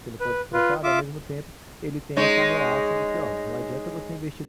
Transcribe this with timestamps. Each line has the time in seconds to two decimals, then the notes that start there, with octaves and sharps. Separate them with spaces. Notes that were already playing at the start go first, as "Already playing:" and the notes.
0.20 B4
0.53 F4 B4
0.84 F4 E5 D6
2.16 G#3 D#4 C#5